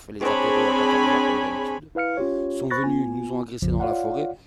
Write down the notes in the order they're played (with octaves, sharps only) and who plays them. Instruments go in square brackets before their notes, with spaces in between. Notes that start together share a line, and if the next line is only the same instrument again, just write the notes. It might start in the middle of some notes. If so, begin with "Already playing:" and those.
[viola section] C4 D4 G#4 C#5 G#5 B5
[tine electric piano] E4 B4 F5 F6 C#7
C#4 F4 G4 C#5
C5 B5 C#6 F#6 A6 A#6
B3 F4 G#5
A#1 F2 C#3 F3
F4 C#5 D5 F5 F#5